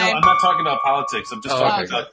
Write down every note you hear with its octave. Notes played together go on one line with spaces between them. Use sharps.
C#6 D6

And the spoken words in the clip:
No, time. I'm not talking about politics. I'm just Oh, talking okay.